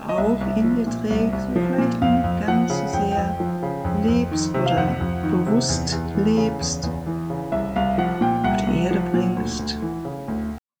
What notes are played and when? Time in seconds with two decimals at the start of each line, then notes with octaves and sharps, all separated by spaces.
0.09 D#5
0.18 C2 E5
0.41 C2
0.64 F3
0.87 A#2
1.10 C2
1.33 C2
1.56 F3
1.78 A#2
2.02 F2 F5
2.24 F2
2.48 F3 F#5
2.70 C#3
2.93 F2 G5
3.12 F2 G5
3.40 F3
3.63 C#3
3.85 F2
4.08 F2
4.31 D#3
4.54 C3
4.66 F5
4.77 F2 F#5
5.01 F2
5.23 D#3
5.46 C3
5.69 E2
5.92 E2
6.15 E3
6.37 C#3
6.61 E2
6.83 E2
7.07 E3
7.30 C#3
7.52 C2 E5
7.76 C2 F5
7.98 F3 F#5
8.21 A#2 G5
8.44 C2 F#5
8.67 C2
8.91 F3
9.13 A#2
9.37 D2
9.59 D2
9.82 E3
10.05 C#3
10.28 D2